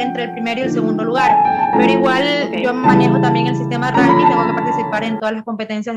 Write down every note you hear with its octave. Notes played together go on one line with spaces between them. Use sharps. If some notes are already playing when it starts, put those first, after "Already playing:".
Already playing: F3 C#4 F4 F#5 G5
D3 F3 A#3 D#4
G#5
A5
G#5
G5
A5
F3 A3 C#4 E4 A#5
C#3 E3 G3 A5
D3 F3 A#3 C#4 A#5
B5
A5
B5